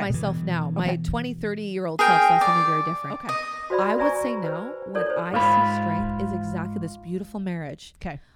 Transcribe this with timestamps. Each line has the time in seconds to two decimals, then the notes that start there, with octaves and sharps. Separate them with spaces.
0.09 B2 E3
1.99 G#4 A#4 G5
2.41 D5
3.29 D#5
3.70 F#4 C5 D5 E5 B5
3.98 B4 D5 E5 G#5 A#5 C#6
4.44 B4 C5
4.95 D#4 A4 A#4 C#5 D5
5.06 C5 C#5
5.32 G#2 F4 F#4 B5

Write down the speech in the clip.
myself now. My Okay. 20, 30 year old self saw something very different. okay I would say now, when I see strength, is exactly this beautiful marriage okay